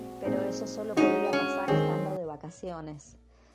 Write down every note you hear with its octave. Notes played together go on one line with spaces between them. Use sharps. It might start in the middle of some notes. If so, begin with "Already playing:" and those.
Already playing: A#2 G#3 C4 F#4
A#2 G#3 C4 D#4
G#3 C#4 D#4 F#4
C#4
D#3 G#3 C4 C#4 G#4